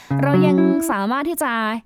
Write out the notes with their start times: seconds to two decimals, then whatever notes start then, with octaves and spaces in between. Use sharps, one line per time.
0.11 C#3
0.34 F#3
0.58 E4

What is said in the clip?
เรายังสามารถที่จะ